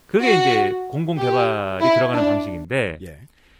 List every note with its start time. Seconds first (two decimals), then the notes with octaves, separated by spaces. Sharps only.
0.21 F#4
1.18 G4
1.82 E4
2.14 D4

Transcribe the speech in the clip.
그게 이제 공공개발이 들어가는 방식인데 예.